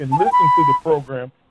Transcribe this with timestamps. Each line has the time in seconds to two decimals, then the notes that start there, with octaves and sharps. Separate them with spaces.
0.12 A5
0.19 G#5
0.26 G5
0.32 B5